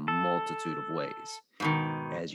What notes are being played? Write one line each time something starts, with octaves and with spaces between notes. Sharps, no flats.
A4
G#2 B2 D#3